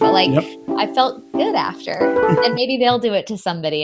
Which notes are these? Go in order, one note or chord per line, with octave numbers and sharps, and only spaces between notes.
C#4 E4 G4 A4
C#4 E4 G4
C#4 E4 G4
C#4 E4 G4 B4
B4
A4
B4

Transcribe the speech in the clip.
But like, yep. I felt good after. and maybe they'll do it to somebody.